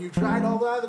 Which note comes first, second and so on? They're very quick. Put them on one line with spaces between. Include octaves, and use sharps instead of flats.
F3 C4 F#3 G#3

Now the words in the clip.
you tried all the other